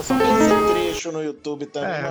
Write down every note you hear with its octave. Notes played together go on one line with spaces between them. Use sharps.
C4
A4
A3
D#4
G#4